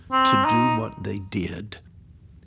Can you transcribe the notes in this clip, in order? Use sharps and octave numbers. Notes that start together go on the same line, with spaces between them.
C4
D#4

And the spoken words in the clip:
to do what they did.